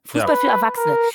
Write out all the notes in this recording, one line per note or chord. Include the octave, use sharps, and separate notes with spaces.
B4
A#4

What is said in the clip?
Fußball ja. für Erwachsene.